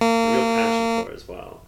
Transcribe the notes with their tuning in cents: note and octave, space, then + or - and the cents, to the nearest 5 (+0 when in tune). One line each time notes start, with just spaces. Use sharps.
A#3 -30